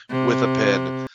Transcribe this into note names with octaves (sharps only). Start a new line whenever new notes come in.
C3